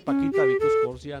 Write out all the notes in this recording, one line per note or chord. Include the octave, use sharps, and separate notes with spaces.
C#4
G4
A4